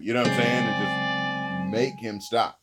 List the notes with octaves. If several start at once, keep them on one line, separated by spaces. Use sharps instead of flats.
C#3 F#3 G#3 C4 D5 G#5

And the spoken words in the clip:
You know what I'm saying? And just make him stop.